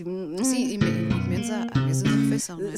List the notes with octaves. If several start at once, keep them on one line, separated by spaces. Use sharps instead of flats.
A2 C#3 F3
B1 F#2 B3
A#3
C3
C#3 A3 C#4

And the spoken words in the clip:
hum, Sim, e, e muito menos à, à mesa da refeição, não é?